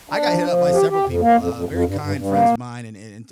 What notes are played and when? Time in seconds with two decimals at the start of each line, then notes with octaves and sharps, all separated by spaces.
0.09 D4
0.26 F3
0.41 F3
0.58 F2
0.73 G4
0.89 G4
1.05 F2
1.21 A#3
1.37 F2
1.53 F2
1.69 F2
1.84 G2
2.01 G2
2.17 G2
2.32 A#3